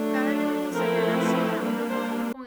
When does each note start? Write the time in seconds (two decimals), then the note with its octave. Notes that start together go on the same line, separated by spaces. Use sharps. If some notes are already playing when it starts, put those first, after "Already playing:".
Already playing: F#3 A3 D4
0.73 F3 A3 C4 E4 A#4
1.16 B4
1.60 G3 A#3 D4 B4
1.89 C5